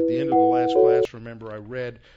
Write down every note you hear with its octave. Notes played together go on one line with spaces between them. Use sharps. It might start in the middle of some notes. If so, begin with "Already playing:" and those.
Already playing: E4 B4
E4 B4 F#5
F#4 A4 C#5